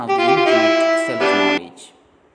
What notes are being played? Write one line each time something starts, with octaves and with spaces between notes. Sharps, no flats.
G4
F4
G4
F4
E4
G3 B3 D4